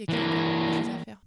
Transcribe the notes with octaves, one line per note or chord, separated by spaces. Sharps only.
E3 A#3